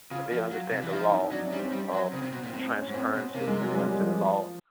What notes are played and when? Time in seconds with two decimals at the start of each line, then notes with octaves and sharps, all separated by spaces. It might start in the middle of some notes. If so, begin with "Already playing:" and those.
0.11 C#3 F4
0.32 F3
0.51 F#3
0.71 C3
0.82 E3
0.92 F3 E4
1.12 D#4
1.32 F#3 D4
1.46 C#4
1.53 G3
1.59 C4
1.72 G3
1.93 F#3
2.13 C#3 C4
2.23 C3
2.33 B2
2.44 A#2
2.53 A2 C4
2.74 C#4
2.88 G#2
2.94 A2 C4
3.15 B2
3.35 C3 A#3
3.48 G#3
3.61 F#3
3.75 G#3
3.88 G3
4.02 F3